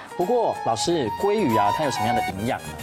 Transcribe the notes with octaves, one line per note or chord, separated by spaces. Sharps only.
G#5
A#5
B5
A#5
G#5
F#5